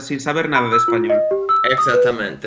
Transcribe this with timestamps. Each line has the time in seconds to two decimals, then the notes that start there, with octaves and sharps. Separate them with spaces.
0.56 B5
0.72 E6
0.88 F4
1.10 D#5
1.31 G4
1.49 E6
1.78 D#6
1.94 B4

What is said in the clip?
sin saber nada de español. Exactamente,